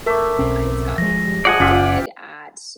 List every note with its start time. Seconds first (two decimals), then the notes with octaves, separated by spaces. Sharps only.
0.06 A3 A#4 E5 D6
0.39 B1 C4 C#4
0.98 F3 G#3 A#6
1.45 F3 G#3 D5 F#5 G#5
1.60 F#1 C#4 F4 G4 E5